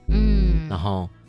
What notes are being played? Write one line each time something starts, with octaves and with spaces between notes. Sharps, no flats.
G#1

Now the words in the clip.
嗯，然后